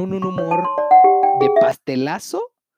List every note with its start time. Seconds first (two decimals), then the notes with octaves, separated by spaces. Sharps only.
0.22 C#6
0.38 C#5
0.51 A5
0.64 C6
0.78 D5
0.91 F#5
1.04 G4
1.23 G5
1.41 G#4
1.56 E5